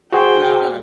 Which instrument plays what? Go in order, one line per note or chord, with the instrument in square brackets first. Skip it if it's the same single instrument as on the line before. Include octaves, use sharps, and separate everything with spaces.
[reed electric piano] F#4 G#4 C5 [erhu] G5